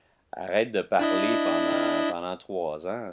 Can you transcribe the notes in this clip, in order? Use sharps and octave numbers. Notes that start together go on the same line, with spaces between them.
D4 E4 D#5